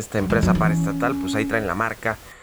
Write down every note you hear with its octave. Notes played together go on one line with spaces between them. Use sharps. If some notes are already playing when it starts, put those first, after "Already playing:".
F#3
E3 G#3
F#3
B3
E3
B3
C#4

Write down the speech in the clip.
esta empresa paraestatal, pues ahí traen la marca,